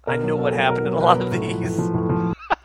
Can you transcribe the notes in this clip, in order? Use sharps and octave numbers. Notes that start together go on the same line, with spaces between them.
B2 A#4
F#3
B2 A4
F#3
B2 A#4
F#3
B2 B4
F#3
A2
F3
A2
F3
A2
F3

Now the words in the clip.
I know what happened in a lot of these.